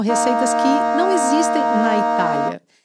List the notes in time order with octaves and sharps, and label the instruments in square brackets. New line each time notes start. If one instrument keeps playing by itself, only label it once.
[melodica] A#3 D#4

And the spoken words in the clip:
receitas que não existem na Itália.